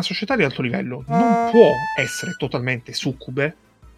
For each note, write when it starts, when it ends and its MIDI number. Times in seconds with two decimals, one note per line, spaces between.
1.10 1.50 58
1.53 1.95 81
1.97 2.35 90